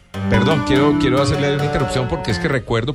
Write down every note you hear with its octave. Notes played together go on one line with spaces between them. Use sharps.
G2
B4
D4
E3
C#3
F#3
D3
F#3
F3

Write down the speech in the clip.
Perdón, quiero, quiero hacerle una interrupción porque es que recuerdo,